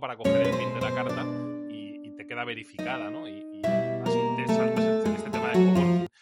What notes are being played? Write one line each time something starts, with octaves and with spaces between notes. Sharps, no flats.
B2 G#3 C#4 C#5
B4
C4 C5
C4 C5
D4 D5
D#4 D#5
B2 G3 E4 E5
A#3 A#4
A3 A4
A3 A4
G#3 G#4
A3 A4
F#3 F#4
F3 F4